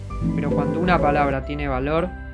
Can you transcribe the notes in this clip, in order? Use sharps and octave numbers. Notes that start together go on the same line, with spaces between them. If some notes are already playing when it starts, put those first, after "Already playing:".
E3 F3 A3 C4 D#4
D#3 A3 D4 G4 B4 C5
F4 G#4 C#5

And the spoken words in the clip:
pero cuando una palabra tiene valor